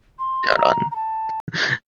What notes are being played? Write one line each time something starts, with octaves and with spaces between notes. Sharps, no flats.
C6
A#5
A#5
A5